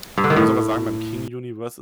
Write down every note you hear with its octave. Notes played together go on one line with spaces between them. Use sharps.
G2
D3
D#3
A2